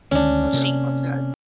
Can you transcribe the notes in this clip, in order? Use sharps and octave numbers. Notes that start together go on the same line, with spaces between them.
D2 D#3 G#3 C#4 D4
C3 A#3